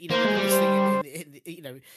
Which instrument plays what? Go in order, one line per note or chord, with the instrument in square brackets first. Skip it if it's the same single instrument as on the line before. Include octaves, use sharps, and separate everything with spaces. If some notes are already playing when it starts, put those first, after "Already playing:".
[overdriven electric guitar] A#3 [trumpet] C5
[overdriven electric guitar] G#3
G3
[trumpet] C5